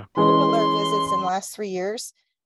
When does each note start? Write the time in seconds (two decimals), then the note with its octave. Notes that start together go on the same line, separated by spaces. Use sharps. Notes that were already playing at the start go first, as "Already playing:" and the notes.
0.17 E3 G#3 C#4 C6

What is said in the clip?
we tripled our visits in the last three years,